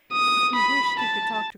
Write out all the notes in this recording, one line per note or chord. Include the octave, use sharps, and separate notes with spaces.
D#6
B5
A5